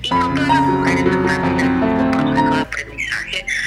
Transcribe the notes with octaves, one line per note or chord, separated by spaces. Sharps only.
F2 B5
C#3
C#3 A#5
F#3
F2
F#3
F#3
F2
C4
A3
C4
D3
D3 A#5